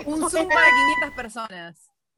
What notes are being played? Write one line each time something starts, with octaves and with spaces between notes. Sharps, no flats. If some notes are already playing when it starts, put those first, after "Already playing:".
A#5
B4
B5